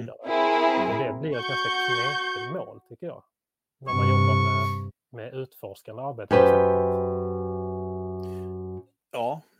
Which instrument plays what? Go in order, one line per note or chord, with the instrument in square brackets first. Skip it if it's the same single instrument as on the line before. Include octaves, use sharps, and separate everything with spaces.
[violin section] C4 E4 G#4 A#4
F#4 C#6 G6
[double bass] G2 C3 [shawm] C#6
[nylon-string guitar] F#2 G4 B4 C5